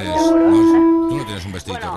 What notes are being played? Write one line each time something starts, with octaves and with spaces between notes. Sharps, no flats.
D#4
E4